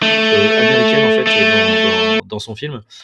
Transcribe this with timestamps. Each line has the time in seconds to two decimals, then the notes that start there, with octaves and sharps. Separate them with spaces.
0.03 A3
1.27 A3